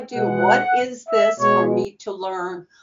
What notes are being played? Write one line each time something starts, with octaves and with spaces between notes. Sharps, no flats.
B2 G#3 F#5
E5
B2 G#3 C#5